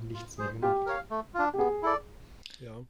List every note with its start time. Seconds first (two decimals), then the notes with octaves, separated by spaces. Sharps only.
0.14 F4
0.38 G#4 C5
0.62 F4 G4
0.86 A#4 C#5 F5
1.10 A3
1.34 D4 F4
1.54 G4
1.58 B3 G#4
1.83 E4 A4 D5